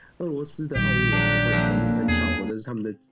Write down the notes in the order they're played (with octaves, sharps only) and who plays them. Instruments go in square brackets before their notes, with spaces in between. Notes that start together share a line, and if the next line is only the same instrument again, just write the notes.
[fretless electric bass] A#1 D#3 G3 [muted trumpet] G4
[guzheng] F#3 D4
[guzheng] F2 F#3 [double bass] A#3
[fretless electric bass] E2 [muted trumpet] G#4